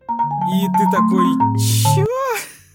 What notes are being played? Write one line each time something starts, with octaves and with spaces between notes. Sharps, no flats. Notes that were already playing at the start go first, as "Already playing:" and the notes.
A#3 A#5
A#5
D3
G#5
F#3 A5
F#3
A#5
F#3
A5
F#3 A#5
A3 C6
C4
C6
C4
A2 A#5
A2
A2
D3 A5